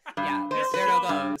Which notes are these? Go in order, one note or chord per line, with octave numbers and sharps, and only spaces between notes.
G2
C5
B4
G2